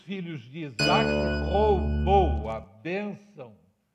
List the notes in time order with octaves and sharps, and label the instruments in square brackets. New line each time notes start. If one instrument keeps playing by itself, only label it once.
[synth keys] D2 F#6 D#7